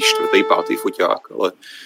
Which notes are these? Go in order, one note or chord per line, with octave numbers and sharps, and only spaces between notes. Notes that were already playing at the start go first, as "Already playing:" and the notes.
Already playing: A4